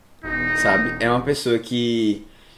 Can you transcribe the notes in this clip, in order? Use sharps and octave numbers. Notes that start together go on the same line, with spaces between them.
E1 D#4